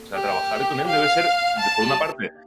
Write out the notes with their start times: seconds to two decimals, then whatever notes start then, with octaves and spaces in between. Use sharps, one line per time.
0.14 G4
0.86 F5
1.59 A5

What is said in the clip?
O sea, trabajar con él debe ser, por Sí. una parte,